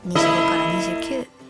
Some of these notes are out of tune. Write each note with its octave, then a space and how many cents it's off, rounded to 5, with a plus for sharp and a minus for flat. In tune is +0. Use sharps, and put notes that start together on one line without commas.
A#3 -45 E4 +0 D#5 +5